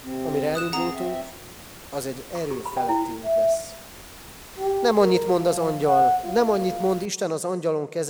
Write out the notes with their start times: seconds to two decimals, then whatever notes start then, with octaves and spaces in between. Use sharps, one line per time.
0.04 C3 C4
0.55 D#6 F#6 E7
0.72 C4 G#4 F#5 A#5 D#6
0.94 C4 E5
2.35 C#6
2.51 G4
2.66 B5
2.77 G5
2.89 E4
3.24 E5
4.59 G4
5.00 A#4
5.37 F3
5.85 F#5
6.25 F4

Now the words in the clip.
Amire elindultunk, az egy erő feletti út lesz. Nem annyit mond az angyal, nem annyit mond Isten az angyalon